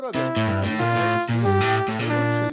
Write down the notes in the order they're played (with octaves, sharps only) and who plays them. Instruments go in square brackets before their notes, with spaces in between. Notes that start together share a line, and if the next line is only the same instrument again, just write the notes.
[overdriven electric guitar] C3 [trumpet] E4
[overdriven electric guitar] A2
G2
A2
[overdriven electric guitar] A#2 [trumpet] F4
[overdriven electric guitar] A2
A#2
[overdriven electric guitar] G2 [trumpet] G4
[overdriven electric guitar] A2
A2
A#2
[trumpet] D4